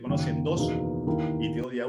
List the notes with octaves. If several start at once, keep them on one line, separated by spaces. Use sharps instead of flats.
F#1 F#2 D#3 A#3
E2 B2 A#3 D#4
D#2 D#3 A#3 E4 A#4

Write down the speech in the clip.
conocen 2 y te odia